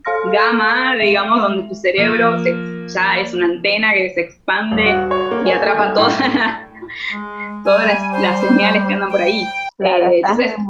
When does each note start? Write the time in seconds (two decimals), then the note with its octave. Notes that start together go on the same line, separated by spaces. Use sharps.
0.05 A4 F5 C6 F6 A#6
1.00 G#3 E5
1.98 F3 A#3
4.71 D#1
4.86 F#4
5.11 C#5
5.31 A#3
5.46 G#5
5.60 A3
5.79 G3
5.98 A2
7.12 G#3
7.65 G3 G#5
8.12 C5
9.09 G5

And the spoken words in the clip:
gamma, digamos, donde tu cerebro ya es una antena que se expande y atrapa todas todas las, señales que andan por ahí. Eh,